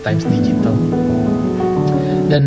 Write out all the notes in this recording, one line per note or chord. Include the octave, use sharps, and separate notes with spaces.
E3
B3
A2
G#3
E3
B3
A2
G#3
F#3
F#4
D3
C#4
F#3